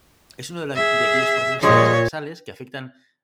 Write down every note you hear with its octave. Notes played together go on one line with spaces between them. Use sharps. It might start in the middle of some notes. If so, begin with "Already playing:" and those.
G#4 E5
A#2 F3 G3 G#3 C#5